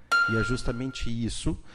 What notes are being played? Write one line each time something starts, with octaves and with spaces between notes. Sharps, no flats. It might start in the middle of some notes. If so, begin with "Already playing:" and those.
F6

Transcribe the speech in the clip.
E é justamente isso